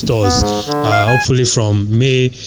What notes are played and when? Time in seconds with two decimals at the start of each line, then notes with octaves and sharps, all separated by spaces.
0.23 B3
0.39 G#2
0.67 D3
0.91 F5
1.07 G#5